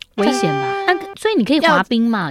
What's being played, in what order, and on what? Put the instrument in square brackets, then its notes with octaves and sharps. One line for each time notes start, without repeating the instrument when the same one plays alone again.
[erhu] G4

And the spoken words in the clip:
危险吧？那个，所以你可以滑冰嘛？